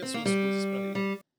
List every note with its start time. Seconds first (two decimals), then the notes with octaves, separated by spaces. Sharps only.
0.02 C4
0.14 A#3
0.26 G3
0.95 G3